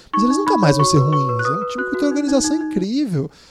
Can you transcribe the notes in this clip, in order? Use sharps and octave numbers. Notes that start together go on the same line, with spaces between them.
D#4 C#6
D#4
D#4 B5
C#5
F#4 C#6
B4
B4 C#6
B4
F#6
B4 D#6
B4
F#4 F#6
F#4
D#4
D#4
D#4
D#4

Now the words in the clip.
Mas eles nunca mais vão ser ruins. É um time que tem uma organização incrível,